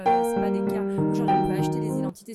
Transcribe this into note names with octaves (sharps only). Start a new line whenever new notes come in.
A#3 G5
G3
G3
D#3
F#3 G5
D#3
C4